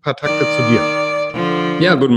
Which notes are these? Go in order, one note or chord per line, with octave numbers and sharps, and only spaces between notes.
D#3 D5
D3 F3